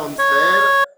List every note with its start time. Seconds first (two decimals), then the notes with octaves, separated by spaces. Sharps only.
0.19 C#5